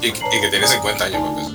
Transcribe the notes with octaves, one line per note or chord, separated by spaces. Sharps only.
B4 C#5 A5 A#5 C7 F#7
D5 G#5 A#5 D#6
D#4 D5 G#5 A5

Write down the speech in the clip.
y- y que tiene 50 años, pues.